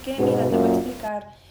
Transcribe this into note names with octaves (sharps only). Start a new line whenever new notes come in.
G#2 B2
F#2 A#2